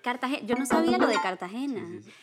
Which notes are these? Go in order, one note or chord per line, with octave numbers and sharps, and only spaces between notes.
B3 C#7
A3 A#3 C#4 F#4 A4 B4
A#3 B3
C4 D4 A#4 B4 C#5
A5 C6 F6 A#6 D7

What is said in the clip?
Cartagena, yo no sabía lo de Cartagena.